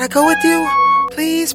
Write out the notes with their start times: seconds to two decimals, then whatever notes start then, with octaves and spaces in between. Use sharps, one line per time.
0.21 G#5
0.65 C#6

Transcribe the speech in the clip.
I go with you? Please,